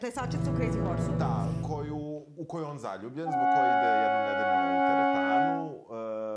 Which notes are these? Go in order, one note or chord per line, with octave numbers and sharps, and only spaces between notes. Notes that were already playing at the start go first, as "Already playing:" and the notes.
A#1 E2 A#2 C#3 E3
C#4 F#5